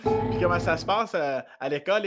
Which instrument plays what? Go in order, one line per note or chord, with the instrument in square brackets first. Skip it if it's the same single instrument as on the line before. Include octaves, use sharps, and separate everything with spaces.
[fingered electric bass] G1 A2 B3 [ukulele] A4 G#5